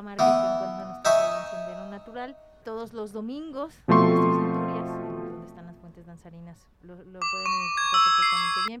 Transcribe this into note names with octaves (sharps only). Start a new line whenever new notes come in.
E3 B3
D#4 E5 G#5 C#6
B2 F3 A3 C4 C6 C#6
D6
C#6
G#6
E6
C7
C7